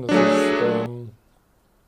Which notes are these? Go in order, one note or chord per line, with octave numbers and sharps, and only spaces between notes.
F#3 A3 D4 G#4